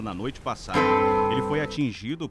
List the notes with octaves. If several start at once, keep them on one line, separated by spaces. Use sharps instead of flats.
G2 C4 A4 B4